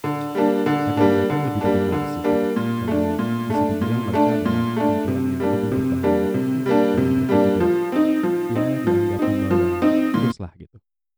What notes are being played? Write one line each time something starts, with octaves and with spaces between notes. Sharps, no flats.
D3
G3 A#3 D4
D3
G3 A#3 D4
D3
G3 A#3 D4
D3
G3 A#3 D4
A#2
A3 D4
A#2
A3 D4
A#2
A3 D4
A#2
A3 D4
C3
G3 A#3 D4
C3
G3 A#3 D4
C3
G3 A#3 D4
C3
G3 A#3 D4
F3
C4 D#4
F3
C4 D#4
F3
C4 D#4
F3
C4 D#4
A#2